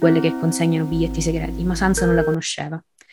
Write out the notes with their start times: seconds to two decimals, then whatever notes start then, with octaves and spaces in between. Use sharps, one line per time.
0.02 C4 E4
0.92 G#1
1.97 A#4 G6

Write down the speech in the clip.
quelle che consegnano biglietti segreti, ma Sansa non la conosceva.